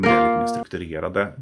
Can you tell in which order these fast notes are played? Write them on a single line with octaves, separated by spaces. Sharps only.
A#4 A#3 F4